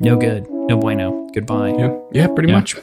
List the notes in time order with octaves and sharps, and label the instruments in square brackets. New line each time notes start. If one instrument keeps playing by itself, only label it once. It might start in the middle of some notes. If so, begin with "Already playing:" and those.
Already playing: [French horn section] B3 D#4
C#4 E4
B3 D#4
C#4 E4